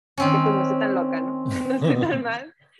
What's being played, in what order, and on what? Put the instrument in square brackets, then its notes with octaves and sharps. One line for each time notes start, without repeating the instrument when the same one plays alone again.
[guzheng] D#3 C4 C#4